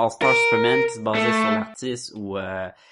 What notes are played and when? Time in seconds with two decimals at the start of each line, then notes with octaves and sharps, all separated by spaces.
0.22 A#4
1.15 A3